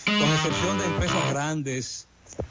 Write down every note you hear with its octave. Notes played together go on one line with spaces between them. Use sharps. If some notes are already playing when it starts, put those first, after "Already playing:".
G#3
D#3
G2
C2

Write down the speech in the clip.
Con excepción de empresas grandes,